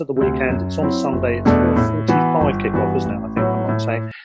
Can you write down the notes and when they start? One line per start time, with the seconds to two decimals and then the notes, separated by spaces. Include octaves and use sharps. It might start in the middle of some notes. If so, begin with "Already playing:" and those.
0.16 D2 C3
0.48 F#2
0.81 F#3 C4 E4
1.13 F#1
1.45 E2 B2 A3 D4
1.76 A2
2.08 E3 B3 F#4
2.40 G1
2.73 G2 E3 B3 F#4
3.05 A1
3.37 A2 F#3 B3 F#4
3.69 A2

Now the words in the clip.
at the weekend, it's on Sunday, it's 4.45 kickoff, isn't it, I think I'm right saying.